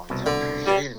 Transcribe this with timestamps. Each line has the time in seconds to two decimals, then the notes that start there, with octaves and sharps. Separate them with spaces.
0.10 C2 B2
0.26 D3
0.66 G3